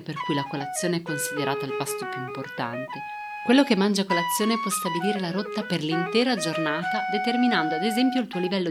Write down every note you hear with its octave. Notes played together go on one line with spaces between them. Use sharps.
C#6
B5
G#5
F#5
D#5
B4
G#4
G#4
G#4
G#4
F#4
G#4
B4
C#5
D#5
B5
G#5
B5
C#6
D#6
B5
F#5
C#5
C#5
B4
G#4
B4
F#4
G#4
C#5
D#5
D#5
F#5
G#5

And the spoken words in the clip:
per cui la colazione è considerata il pasto più importante. Quello che mangia colazione può stabilire la rotta per l'intera giornata, determinando ad esempio il tuo livello